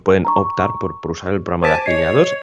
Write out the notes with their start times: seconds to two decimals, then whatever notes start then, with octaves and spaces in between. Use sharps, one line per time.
0.25 A#5 C#6
0.59 C#6
1.63 C5 G#5 A5 D6 B6
1.86 C#5 D#5 C7